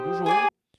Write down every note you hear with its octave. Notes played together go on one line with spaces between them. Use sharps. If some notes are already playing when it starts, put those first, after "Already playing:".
Already playing: D#4 G4 C5
G#4 D5 G#5